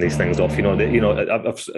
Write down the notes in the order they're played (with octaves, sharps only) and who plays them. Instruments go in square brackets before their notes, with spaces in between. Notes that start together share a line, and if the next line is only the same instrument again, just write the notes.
[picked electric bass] D2 D3 A#3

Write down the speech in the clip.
these things off. You know, that you know, I've,